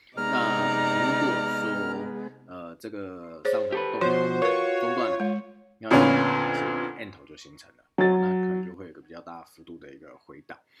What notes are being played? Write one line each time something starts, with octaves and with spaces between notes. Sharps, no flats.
C3 G#3 B3 D#4 D5 A#5 F6
G#4 C5 C#5
G4 A4 B4
B2 F3 F#4 C5 C#5
F4 A#4 B4 C#5
G#3 C#5
F2 A#2 D3 B3 C#4 F4
F#3 A6